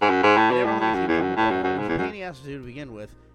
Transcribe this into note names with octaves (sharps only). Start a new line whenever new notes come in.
G#2
F#2
G#2
A2
B2
A2
A2
F#2
E2
F#2
A2
F#2
F#2
G#2
E2
F#2